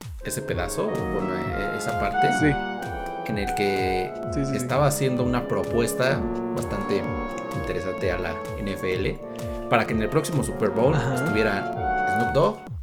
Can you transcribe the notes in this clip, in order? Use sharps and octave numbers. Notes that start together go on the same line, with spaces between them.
C#2 C3 D#3 G#3 C5
C#5
F#2 D#3 F#3 A#3 D#5
E5
A2 F3 G#3 F5
A#2 G3 A#3 F#5
F#5
F2 C#3 E3 G5
C#2 B2 G#3 F#5
A#2 F3 G#3 E5
G#2 D#3 G3 D5
F2 C#3 E3 G#3
A#2 F#3 A3
D2 D3 G3 A#3 C#5
C2 A#2 F3
G#2 E3 A3
D#2 D3 G3
A#2 F3 A3 D5
F2 C3 F3 A3 D#5
F#2 C#3 F#3 A#3
A#2 F#3 A3 F5
G2 D#3 F#3 A3 F#5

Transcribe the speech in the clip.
ese pedazo, bueno, eh, esa parte, Sí, en el que sí, sí. sí. estaba haciendo una propuesta bastante interesante a la NFL, para que en el próximo Super Bowl Ajá. estuvieran Snoop Dogg,